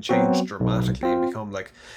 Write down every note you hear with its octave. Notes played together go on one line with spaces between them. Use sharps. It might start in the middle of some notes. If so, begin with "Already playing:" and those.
F#3 B3 C4 F#4
B1
C4 F4